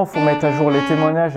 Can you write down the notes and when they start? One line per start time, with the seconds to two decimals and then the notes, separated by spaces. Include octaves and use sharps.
0.14 D4
0.42 D4
0.70 C#4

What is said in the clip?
il faut mettre à jour les témoignages